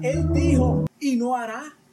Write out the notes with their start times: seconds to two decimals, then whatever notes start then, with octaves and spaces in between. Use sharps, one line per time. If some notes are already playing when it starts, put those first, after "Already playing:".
Already playing: D#3
0.13 E2 E4
0.35 D#3 C#4
0.57 G3 B3